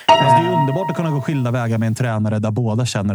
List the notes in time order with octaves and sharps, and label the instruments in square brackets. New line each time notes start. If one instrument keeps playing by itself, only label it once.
[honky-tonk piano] E5 A#5 F7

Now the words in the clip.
Alltså, det är underbart att kunna gå skilda vägar med en tränare där båda känner